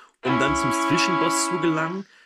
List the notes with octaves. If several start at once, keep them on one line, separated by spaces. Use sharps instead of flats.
C#4 E4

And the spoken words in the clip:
um dann zum Zwischenboss zu gelangen.